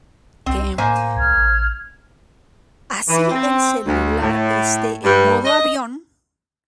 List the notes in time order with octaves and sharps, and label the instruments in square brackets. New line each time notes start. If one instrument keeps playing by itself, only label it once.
[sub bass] C2 [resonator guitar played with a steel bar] C4
[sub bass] A2 [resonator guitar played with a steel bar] A#3 C5 G#5
[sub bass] C2 [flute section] F6 G#6
[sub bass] A1
[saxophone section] E3
C4
D2
A2
G2
D#5